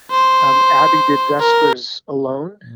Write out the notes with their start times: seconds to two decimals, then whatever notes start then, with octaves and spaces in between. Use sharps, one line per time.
0.11 C5
1.40 A#4